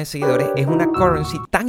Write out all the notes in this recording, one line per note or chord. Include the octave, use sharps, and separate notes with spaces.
D4 G4 A#4 B4 C#5 D5
C#3
D#4 E4 F#4
G1 D#2 A#2 F#4 E6
C#6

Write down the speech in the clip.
de seguidores es una currency tan